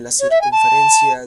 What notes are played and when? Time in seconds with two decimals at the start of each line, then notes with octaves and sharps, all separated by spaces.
0.20 C#5
0.30 E5
0.41 G#5
0.52 A5